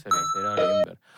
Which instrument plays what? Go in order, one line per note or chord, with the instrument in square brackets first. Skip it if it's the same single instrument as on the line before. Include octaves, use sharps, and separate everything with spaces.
[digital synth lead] E6
[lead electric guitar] D#5